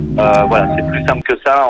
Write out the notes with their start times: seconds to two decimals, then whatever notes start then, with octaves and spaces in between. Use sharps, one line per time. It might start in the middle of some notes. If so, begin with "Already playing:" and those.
Already playing: D2 D#3
0.09 C3
0.23 G3 G5
0.39 D2
0.54 D#3 F5
0.69 F2 D#5
0.84 D#3
1.00 C3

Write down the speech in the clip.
Euh, voilà, c'est plus simple que ça.